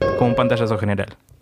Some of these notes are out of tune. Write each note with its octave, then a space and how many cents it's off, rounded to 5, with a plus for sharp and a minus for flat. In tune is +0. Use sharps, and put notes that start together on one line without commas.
C#5 -35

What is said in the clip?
como un pantallazo general?